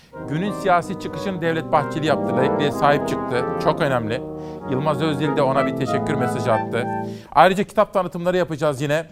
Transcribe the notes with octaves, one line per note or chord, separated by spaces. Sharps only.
E2 C3 D#3 F#3 A#4 C5
C5 D5
G2 D#3 F#3 B3
B4 C#5
B2 G3 C4
A#4 C5
G#2 E3 G3 A#3
A4 B4
E2 C3 E3 G#3
G#4 A#4
E2 C#3 F3 G#3 G4 A4
D#2 D#3 F#3
F#2 D#3 F#3 A#3 C#4 G#4 A#4
C3 E3 A3 G#4 A#4
D5 E5
A2 E3 G#3 B3 D#5 F5
E5 F#5
A2 E3 G3 G5 A5
G5 A5